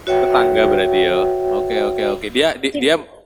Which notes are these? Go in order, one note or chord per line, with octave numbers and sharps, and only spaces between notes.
F#4 B4 C#5 E5 F#5 G5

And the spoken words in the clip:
tetangga berarti ya. Oke, oke, oke. Dia di- dia